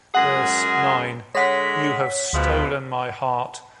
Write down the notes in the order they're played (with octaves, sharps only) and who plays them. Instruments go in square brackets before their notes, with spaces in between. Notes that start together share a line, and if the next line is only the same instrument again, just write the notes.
[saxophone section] F#2 G#3 G#4 [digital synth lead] F#5
[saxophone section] D3 G#3 [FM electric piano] C#5 F#5 [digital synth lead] B6
[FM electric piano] D2 [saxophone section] B2 F3 G#3